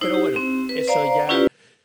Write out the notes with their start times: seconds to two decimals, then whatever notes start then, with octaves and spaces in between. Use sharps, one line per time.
0.01 D#4 E4 C5
0.14 G4
0.36 C4
0.69 B4
0.87 C5 D5 F5 A#5
1.29 C#4 E4 F4 G4 B4 D5